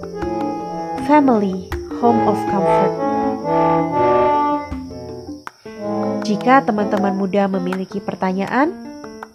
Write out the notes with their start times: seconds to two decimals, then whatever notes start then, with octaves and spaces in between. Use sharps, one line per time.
0.13 A2 G#4
0.61 E3
1.08 B2
2.01 A2 G#4
2.32 G#4
2.49 E3
2.65 A4
2.95 A2 C#4
3.42 E3 D4
3.88 B2 D4
4.83 B2
5.77 A2 G#3
6.24 E3
6.70 A2 A3
6.94 B3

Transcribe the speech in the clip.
family home of comfort. Jika teman-teman muda memiliki pertanyaan